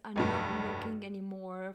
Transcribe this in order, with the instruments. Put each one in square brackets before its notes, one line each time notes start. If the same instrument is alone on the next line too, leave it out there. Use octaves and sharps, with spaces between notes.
[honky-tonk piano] F1 B1 G2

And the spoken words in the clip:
are not looking anymore